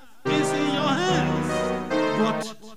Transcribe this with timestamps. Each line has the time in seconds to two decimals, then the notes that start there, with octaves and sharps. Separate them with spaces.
0.25 C3 D#3 G3 G4
1.07 D#2 D#3 F#3 B3
1.49 D#5
1.90 D#3 A3 D#4 C5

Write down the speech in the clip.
is in your hands. But